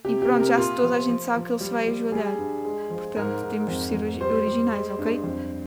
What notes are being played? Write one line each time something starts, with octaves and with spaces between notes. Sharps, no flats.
C3 G4
G4
C3
A#4
A#2 F4
F3
F3
F3
G3
G3
G3 G#4
G2
G#3
F3
G#2 A#4
G#2
F2
F2
G3 C5
G3
G#3
G2
F2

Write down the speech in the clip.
E pronto, já se toda a gente sabe que ele se vai ajoelhar. Portanto, temos de ser originais, ok?